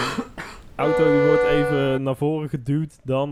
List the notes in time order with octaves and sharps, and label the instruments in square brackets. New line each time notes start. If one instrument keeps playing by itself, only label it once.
[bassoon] B3 [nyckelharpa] D4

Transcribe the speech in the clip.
Auto die wordt even naar voren geduwd dan.